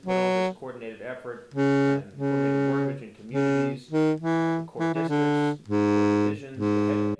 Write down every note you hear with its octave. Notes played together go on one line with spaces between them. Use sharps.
F#3
C#3
C#3
C#3
D#3
E3
E3
E3
D3
G#2
G#2